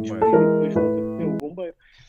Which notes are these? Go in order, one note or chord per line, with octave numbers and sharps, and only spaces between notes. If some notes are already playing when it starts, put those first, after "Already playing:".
Already playing: A2
A4
E3 G#3 A#4
A2 B4
E3 G#3